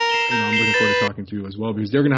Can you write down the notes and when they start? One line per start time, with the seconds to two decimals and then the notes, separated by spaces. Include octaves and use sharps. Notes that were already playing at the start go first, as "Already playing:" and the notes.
Already playing: A#4
0.10 C7 E7 G7
0.30 A#4 G6
0.53 C7 E7 G7
0.74 B4 A6